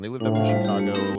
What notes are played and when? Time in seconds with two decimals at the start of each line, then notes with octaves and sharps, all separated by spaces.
0.20 A2 D4
0.35 F4 C5 F5
0.49 G3
0.65 D4 G4
0.80 A3
0.94 C4 D#4 G4 A#4